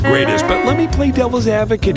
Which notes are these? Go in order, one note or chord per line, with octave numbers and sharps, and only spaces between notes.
C#4
D#4
F4
F#4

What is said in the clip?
greatest, but let me play devil's advocate